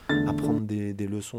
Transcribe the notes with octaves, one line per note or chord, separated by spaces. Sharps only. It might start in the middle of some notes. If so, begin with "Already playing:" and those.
E2 D3 A3 D4 A6
D3 A3 D4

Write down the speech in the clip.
apprendre des, des leçons.